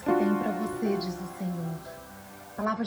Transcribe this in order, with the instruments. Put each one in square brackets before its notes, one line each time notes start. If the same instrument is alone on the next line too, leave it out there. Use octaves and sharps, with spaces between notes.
[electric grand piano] D4 F4 F#4